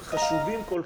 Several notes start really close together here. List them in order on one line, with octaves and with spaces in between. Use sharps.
D#5 A#5 F5